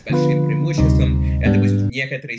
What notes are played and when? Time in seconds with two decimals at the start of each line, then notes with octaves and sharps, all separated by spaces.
0.10 D3 F3 B3 F4 B4
0.78 D2 C3 G3 C4 D#4
1.45 G#2 G3 B3 D4